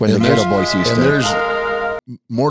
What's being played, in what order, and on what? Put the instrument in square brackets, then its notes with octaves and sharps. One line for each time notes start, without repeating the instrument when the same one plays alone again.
[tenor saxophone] F4 [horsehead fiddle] E5
[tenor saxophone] G#3
[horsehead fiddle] A#4 F5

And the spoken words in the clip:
when And the Geto Boys used and to. there's more